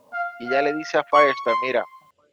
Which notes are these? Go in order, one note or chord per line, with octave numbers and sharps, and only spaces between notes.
F5
F5
C#6
C6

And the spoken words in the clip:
y ella le dice a Firestar, mira,